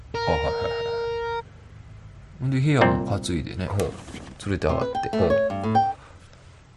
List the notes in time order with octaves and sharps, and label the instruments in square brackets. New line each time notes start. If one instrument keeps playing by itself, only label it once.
[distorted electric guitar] A#4
[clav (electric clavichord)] C2 A#2 C4
[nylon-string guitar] C3
B4
G5
A3
C#5
G2
A2
G5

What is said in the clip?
ほはいはいはいで、部屋も担いでね、ほ連れて上がって。ほ